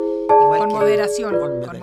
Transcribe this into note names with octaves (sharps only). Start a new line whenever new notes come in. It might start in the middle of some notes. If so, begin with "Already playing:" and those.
Already playing: E4 G#4 C5
G#4 D5 A5
G#4 D5
F4 B4 D5